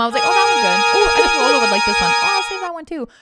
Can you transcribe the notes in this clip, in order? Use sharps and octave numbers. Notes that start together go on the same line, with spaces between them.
A#4 G#5 D#6 G#6